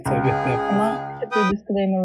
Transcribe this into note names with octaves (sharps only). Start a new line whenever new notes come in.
C#2
G#4
B4 G5 D#6